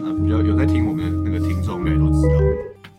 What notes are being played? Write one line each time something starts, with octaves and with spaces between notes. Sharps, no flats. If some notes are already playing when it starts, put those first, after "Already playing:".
Already playing: D#4
F2 D#3 G#3
F2 C3 D#3
D4
F4
D2 D3 G#3 D#4
B4
G4
G#4